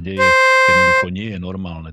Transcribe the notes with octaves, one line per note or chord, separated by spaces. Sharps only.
C5